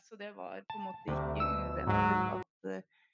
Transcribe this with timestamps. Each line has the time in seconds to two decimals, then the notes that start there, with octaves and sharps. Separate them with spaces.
0.70 A5
1.08 D2 C3
1.40 B2 E6
1.87 G#2 F#3